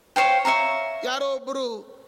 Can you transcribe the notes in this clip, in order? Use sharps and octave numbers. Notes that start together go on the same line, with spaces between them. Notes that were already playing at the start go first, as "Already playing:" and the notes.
C5 C#5 F5 G5
C#5 E5 F5 A#5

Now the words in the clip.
ಯಾರೋ ಒಬ್ಬರು